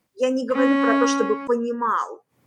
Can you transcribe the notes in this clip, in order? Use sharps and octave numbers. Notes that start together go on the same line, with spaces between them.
C#4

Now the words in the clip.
Я не говорю про то, чтобы понимал.